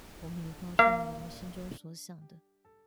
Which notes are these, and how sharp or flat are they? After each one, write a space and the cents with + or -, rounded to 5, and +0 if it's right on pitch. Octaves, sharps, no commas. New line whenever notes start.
A#3 -10 F5 -40